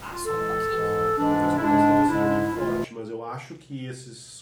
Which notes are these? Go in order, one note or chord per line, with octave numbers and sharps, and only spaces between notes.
F4
A2 E3 G#3 A4
G#2 E3 G#3
G#2 E3 G#3 D4
E4
G#2 G#3 D4
G#2 G#3 E4
D2 C3 E3 A3 F4